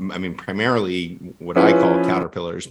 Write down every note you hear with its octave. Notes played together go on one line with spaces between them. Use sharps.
F3 C#4 E4 G#4 B4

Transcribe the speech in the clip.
I mean, primarily what I call caterpillars.